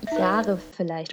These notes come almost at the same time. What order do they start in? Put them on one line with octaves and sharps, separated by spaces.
E5 D#4 B4 C#5